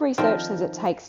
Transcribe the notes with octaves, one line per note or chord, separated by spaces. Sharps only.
D3 D#3 F3 C4 A#4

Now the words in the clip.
research says it takes